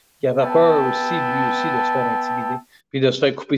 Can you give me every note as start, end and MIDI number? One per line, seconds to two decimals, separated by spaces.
0.42 2.56 59
0.42 2.56 76
0.42 2.56 79
0.42 2.56 81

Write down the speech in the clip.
qui avait peur aussi, lui aussi, de se faire intimider, puis de se faire couper